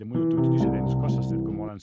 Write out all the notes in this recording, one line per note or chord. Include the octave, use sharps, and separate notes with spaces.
E3
C3
C2
C3
C2
E3